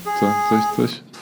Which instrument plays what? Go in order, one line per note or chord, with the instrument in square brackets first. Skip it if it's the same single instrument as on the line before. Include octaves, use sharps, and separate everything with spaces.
[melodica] G#4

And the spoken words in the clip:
Co? Coś, coś?